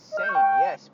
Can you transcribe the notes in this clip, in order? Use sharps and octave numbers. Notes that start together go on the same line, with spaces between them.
D#5
F6
G6
C#6
G5